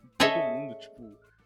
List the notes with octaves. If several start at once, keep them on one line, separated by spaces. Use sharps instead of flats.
G#4 A4 C#5 D#5 E5